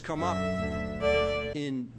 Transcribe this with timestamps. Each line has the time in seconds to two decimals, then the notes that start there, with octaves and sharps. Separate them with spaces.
0.16 F#2 D3 E5
0.58 D2 D3
1.00 D2 D3 D5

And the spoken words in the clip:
come up in